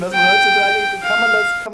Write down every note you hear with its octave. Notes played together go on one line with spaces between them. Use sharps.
G5
F5